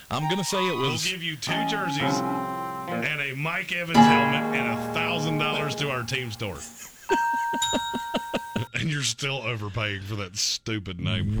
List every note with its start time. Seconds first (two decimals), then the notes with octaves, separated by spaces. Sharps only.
0.18 G5 A#5
0.49 B5 C#6 D#6
1.47 A1 C#4 D#5 A5
2.00 C2 A2 F3 C4
2.88 A#2 F3
3.94 D#2 A#2 G#3 A#3 F#4 G#4 A5 B5
7.09 A#5 G6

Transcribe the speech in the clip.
I'm going to say it was. We'll give you two jerseys and a Mike Evans helmet and a thousand dollars to our team store. and you're still overpaying for that stupid name.